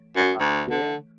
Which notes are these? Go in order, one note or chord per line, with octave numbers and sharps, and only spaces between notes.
F#2
D2
D3